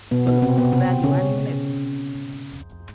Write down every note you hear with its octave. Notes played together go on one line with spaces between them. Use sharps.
B2 B3
B2 B3
C3 C4
B2 B3
C3 C4
C#3 C#4